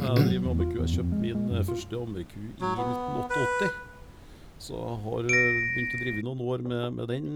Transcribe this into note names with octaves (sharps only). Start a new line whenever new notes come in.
A#2
F#3
E2
F4
E2
F2
G#3
G#3
F#2
F4
F#3
B3
B4
A#6 D7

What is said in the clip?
Jeg driver med ammeku. Jeg kjøpte min eh, første ammeku i 1988. Så jeg har eh, begynt å drive noen år med, med den.